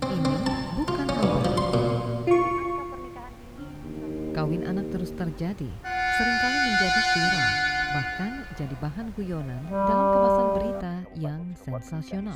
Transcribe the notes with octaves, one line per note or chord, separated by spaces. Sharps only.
C4
C4
A5
F4
C#4
G2
F3
C6
A#2
F4 C#6
D#2
F4 F#5
G3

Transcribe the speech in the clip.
Ini bukan hal baru angka pernikahan dini juga Kawin anak terus terjadi, sering kali menjadi viral, bahkan jadi bahan guyonan dalam kemasan berita yang sensasional.